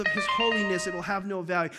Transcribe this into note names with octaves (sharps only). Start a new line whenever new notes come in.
D#5
D5
C6
A#5
D#5